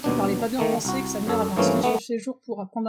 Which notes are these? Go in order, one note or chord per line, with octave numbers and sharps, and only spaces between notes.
D#2 B2 D4
D#3 A3 A#3
C2 F#4
F#2 A4
G2 E3 F3 A3 A#3 C#4
A3 B3